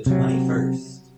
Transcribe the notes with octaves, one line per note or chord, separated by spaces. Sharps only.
C3 F#3